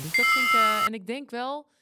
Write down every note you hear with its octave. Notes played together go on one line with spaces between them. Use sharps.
C7
E6
D#6